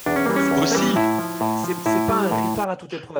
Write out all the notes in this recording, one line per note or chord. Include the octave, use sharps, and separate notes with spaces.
E2 D4
C#4
E3 G3 A#3
C#4
E2
E3 G3
A2 E4
F3
A2
F3
A2 E4
G3
A2